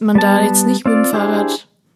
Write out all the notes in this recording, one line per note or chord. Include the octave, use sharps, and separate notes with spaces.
G3 B3 A5
C4 F4 D5
D4 E4 G4 G#4 C5